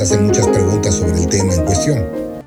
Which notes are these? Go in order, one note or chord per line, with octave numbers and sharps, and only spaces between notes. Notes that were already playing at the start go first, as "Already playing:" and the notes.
Already playing: C4
G#3 G#4
G#3 F#4
A#4
C4 G#4
D#3
G#3
G#3
C4
D#4 A#4
C5
D#3 D#5
F5
A#3 D#5
A#3 C#5
D#4 C5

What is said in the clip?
hacen muchas preguntas sobre el tema en cuestión.